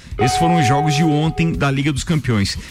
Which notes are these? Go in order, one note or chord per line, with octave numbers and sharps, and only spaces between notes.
G#4 F#5